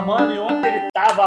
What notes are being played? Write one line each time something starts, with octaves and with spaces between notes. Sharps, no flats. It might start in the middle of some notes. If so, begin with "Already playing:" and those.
Already playing: G3
D4 G#4
D4
G4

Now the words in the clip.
mano, e ontem ele estava